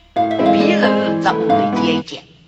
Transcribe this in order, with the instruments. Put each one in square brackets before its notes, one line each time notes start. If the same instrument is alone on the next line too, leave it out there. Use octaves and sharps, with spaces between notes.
[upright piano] A2 [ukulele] F5
[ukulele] E5
[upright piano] E3 G#3 C4 E4
[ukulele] F5
[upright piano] G#3 [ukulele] D5
[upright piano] C4 G#4 C5
E3
A3 E4 B4
[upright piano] G#2 [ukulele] F5
[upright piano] E3 B3 E4 B4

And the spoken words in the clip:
比如这屋里节俭，